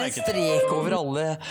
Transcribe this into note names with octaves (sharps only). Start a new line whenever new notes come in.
E5
D#5
C5
D3
A3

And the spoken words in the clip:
en strek over alle